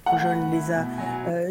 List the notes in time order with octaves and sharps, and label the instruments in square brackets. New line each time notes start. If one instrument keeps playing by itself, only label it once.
[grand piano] A3 [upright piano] F#5
[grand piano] B4
E4
B2
[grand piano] F#3 [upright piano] G#5